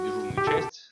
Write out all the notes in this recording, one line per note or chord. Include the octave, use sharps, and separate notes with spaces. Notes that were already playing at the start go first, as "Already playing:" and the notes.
Already playing: F#4
G4
A4